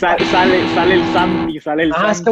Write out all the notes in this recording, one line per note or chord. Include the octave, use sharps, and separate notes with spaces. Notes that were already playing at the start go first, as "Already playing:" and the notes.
B3 E4 G4 A#4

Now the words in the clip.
el Santi, sale el Ah, es Santi.